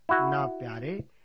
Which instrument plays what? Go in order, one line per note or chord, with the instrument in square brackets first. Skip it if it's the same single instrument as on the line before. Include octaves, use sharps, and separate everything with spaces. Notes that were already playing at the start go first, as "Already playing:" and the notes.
[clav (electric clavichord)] E4 F#4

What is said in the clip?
ਨਾ ਪਿਆਰੇ